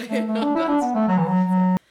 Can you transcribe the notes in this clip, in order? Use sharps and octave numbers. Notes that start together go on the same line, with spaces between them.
A3
A3
D4
E4
D4
B3
A3
F#3
E3
F#3
F#3